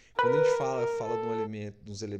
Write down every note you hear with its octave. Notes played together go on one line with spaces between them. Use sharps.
A#4 B4
A#4
A4